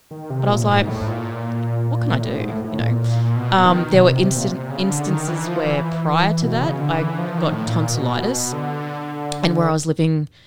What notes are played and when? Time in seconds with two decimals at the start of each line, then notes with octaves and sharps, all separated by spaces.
0.11 D#3
0.30 C3
0.49 A#2
0.68 G#2
0.88 A2
1.07 A#2
2.21 A2
2.36 G#2
2.50 A2
2.64 A2
2.79 A#2
3.36 B2
3.65 D#3
3.94 B2
4.08 C3
4.22 C3
4.36 A#2
4.51 C3
4.70 C#3
4.89 D3
5.08 D#3
5.27 E3
5.46 F3
5.65 E3
6.23 E3
6.42 B2
6.61 C#3
6.80 D3
6.99 E3
7.18 F3
7.38 D#3
7.52 A2
7.67 A#2
7.81 A#2
7.95 B2
8.52 D3